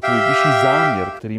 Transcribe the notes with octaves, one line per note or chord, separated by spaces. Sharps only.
G4 E5 F5 G5